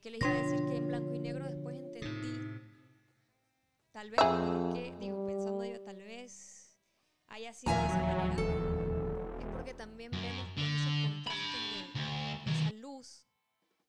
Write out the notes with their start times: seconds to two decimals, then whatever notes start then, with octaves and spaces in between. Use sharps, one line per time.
0.21 B2 D3 F3 D4 F4 C#5 C6 A#6
2.02 A2 C3 D#4
4.18 F2 G#4 E5
4.99 G3
7.66 D1 D#2 A#2 F3 E5 G#5 A#5
7.89 F#3
8.38 E1 A4
10.13 F#2
10.57 D3
11.27 D4 B5
11.96 D2
12.47 D#3 F#3